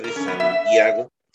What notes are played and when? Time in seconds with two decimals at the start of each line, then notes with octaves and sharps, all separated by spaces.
0.04 A#4
0.16 C#4
0.28 B3
0.40 E5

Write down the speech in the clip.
de Santiago